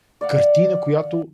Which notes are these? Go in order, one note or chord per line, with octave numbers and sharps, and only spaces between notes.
D5 F5 F#5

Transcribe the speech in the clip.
картина, която